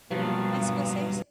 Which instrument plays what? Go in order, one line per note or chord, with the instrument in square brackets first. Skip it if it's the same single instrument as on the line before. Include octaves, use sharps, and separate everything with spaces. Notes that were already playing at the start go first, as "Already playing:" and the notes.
[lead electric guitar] G2 [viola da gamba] B2 A#3 F4 [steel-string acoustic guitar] F3 F#3 [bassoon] B3